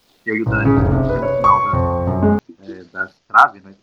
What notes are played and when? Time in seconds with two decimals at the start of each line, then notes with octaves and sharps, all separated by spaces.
0.46 A1
0.65 C#3
0.77 F1
0.91 C3
1.09 B4
1.22 C#5
1.44 C#6
1.73 F2
2.07 F#2
2.23 G#3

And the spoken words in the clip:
Eu e o Dani, por exemplo, a gente foi na final da, é, das traves, né?